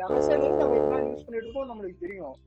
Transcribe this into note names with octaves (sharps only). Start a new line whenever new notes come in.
D2